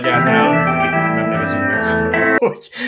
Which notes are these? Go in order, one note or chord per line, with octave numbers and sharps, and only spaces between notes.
E4
C3 E3 C4 G4
A3 A4
D4 D5
E2 E3 C4 E5
G4 G5
G4 G5
A2 E3 G3 E4 E5
G2 G3 C4
E2 E3 A3
A2 A3 C4 E4 E5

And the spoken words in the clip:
gyárnál, amit nem nevezünk meg, hogy